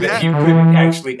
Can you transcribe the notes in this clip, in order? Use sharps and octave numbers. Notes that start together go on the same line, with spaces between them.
E3
D3
E3